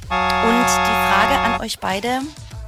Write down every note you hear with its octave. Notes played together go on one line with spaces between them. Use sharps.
F#3 F5 G#5 A5 C#6 D#6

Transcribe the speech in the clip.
Und die Frage an euch beide,